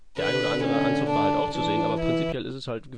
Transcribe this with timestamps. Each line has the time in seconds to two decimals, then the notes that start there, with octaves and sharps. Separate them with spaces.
0.18 D3 B4
0.64 C#4
1.10 D4
1.55 E3 D4
2.00 E4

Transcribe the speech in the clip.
Der ein oder andere Anzug war halt auch zu sehen, aber prinzipiell ist es halt